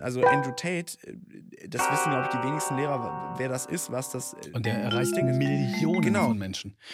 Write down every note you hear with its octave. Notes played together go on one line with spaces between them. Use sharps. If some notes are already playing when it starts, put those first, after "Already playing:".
B4 G5
C4 D4 F#4 G4 A#4
G#3
F4
E5
G3
A3
A3
A#3